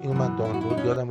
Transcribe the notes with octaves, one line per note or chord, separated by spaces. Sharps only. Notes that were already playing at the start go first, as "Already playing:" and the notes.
Already playing: F#4
F#2 E3
E4
F#4
E4
D#4
C#4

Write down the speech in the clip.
اینو من دانلود یادم